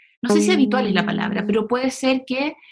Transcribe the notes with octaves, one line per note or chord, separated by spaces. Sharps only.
G#3